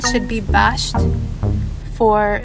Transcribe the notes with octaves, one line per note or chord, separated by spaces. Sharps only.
B3 A#5
D2
A#1 E2 G3 A#3
D2 G#2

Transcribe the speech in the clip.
should be bashed for